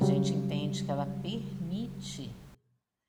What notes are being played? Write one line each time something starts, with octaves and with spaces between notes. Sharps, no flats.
C#3 F#3 G3